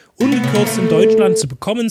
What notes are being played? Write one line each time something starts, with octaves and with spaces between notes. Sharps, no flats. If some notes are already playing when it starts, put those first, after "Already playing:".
A2
B3
C#3
A#3
A3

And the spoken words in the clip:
ungekürzt in Deutschland zu bekommen.